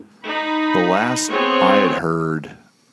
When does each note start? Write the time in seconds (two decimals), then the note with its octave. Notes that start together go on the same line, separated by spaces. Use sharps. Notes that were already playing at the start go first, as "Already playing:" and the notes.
0.24 D#4 B5
1.31 B3 C4 G#4 C#5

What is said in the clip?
The last I had heard,